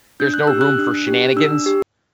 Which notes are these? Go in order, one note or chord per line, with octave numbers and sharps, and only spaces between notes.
D4 G6
F#6
G4 E6
F#6
D4
G4
D4 E6
G4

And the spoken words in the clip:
there's no room for shenanigans.